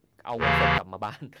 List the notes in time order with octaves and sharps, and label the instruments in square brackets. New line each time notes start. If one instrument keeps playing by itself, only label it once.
[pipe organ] D#2 C#3 E3 A#3